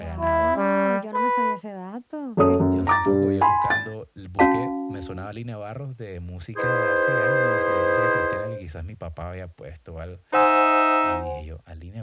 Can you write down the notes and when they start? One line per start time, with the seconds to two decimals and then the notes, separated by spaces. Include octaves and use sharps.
0.20 E4
0.57 G3
1.14 B4
2.37 F#2 A4 C#5 D#6
2.60 F#2
2.87 A#5 D6 A6
3.06 G2
3.41 G#5 B5 C6
3.70 A6
4.39 C#4 F#4 F5 A5
6.57 B3 D#4 E4 G#4 C5
10.33 D#4 C5 D#5 E5 F#5 G#5